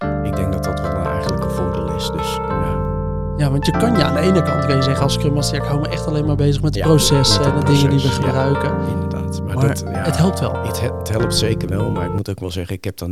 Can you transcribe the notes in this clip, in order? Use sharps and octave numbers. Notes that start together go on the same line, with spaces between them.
D2 D3 G3 D5 F5
C5 E5
D5 F5
C5 E5
A4 C5
C2 C3 E3 G3 A#4 D5
A4 C5
D5
A4 C5
A#4
A4
A#4
A4
A#4
A4
A#4
G1 F2 D3 G3 A4 C5
A5
F2 D3 F3 E5 G5
C5 E5
D5
E5
D5
E5
D5
E5
A#4 D5
A#1 A#2 F3 A4 C5
D5 F5
A#4 D5
A4 C5
G1 G2 D3 G3
A4 C5
A#4
A#4
A4
C5 E5
F2 C3 G3 A#4 D5
A#4
A#4
A4 C5
A#4
A#4 D5
F2 D3 G3
F5
F2 C3 F3 E5 G5
D5 F5
A#4 D5
C5
A#4
A4 C5
A1 G2 D3 F3
A#4
A4